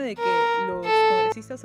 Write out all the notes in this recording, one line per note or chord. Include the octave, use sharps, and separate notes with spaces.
A#4
A4